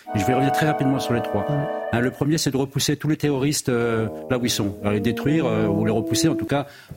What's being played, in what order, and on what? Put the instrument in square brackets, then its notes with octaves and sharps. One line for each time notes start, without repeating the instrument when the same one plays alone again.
[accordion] A3 B3 D#4 [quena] F#5
[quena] D5
[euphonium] D#2
G#2
A#3
E3
E4